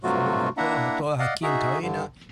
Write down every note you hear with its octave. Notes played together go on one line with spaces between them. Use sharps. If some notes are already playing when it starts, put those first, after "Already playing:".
G2 C3 F#3 A3 F4 F#4
A#3 D4 E4 E5 F#5 A#5
D5 D#5 F5 F#5
D#4 F#4 G#4 E5
G2 D3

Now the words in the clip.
Saludos a todos, a todas aquí en cabina